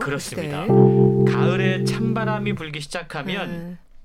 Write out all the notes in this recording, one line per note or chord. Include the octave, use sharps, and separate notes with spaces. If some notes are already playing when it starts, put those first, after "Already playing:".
C3 G3 F4 G4 A4